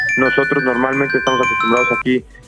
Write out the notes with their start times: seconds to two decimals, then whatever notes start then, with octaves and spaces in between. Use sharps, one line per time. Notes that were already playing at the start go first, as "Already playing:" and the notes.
Already playing: A6
0.09 D7
0.26 F#6
0.43 F#6
0.59 G6
0.76 C6
0.93 D7
1.10 G6
1.27 C6
1.43 D7
1.60 E6
1.77 D7